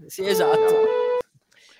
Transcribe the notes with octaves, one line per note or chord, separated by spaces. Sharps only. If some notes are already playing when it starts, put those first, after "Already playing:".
A4
B4